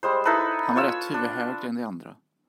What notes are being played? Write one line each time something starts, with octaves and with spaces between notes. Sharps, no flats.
G3 G#3 C5
D#4 E4 A4 B4
F4 C#5 E6
D4